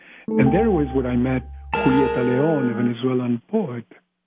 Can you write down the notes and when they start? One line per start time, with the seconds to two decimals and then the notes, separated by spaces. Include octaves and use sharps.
0.28 A3 D#4 A4
0.42 C#2 G5
1.74 G#3 A#4 A5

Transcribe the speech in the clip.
And there was where I met Julieta Leon, a Venezuelan poet.